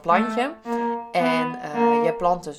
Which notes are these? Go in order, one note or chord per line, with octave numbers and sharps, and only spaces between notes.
A3
A#3
B3
A#3